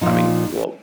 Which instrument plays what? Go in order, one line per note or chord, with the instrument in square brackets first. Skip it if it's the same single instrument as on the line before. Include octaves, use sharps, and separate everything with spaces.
[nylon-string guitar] A#2 F3 D#4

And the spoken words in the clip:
I mean, well,